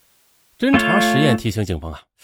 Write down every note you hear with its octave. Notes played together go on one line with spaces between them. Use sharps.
A3 F4 C#5 F5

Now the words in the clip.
侦查实验提醒警方啊，